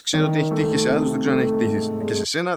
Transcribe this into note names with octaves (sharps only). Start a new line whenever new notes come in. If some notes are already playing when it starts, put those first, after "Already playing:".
D#3
A3
C3
A3
G#2
G#3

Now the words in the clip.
Ξέρω ότι έχει τύχει και σε άλλους, δεν ξέρω αν έχει τύχει και σε σένα.